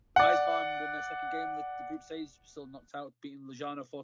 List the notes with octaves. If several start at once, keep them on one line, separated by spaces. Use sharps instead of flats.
D5 F#5